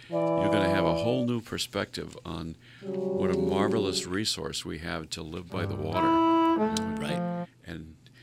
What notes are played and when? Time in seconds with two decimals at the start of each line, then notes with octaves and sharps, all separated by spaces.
0.12 E3 D5
2.83 C#3 F#3 G3
5.49 G2
5.93 E4
6.58 A3
7.05 F3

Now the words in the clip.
you're going to have a whole new perspective on what a marvelous resource we have to live by the water. You know, and, right. And